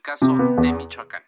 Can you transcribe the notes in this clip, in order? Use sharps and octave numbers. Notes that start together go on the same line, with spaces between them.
C3
B3
E2